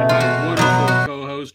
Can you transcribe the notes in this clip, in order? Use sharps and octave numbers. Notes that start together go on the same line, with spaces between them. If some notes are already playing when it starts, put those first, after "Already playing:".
Already playing: B2 A3 G#4
F4
F#4
B2 F#3 B3
F#4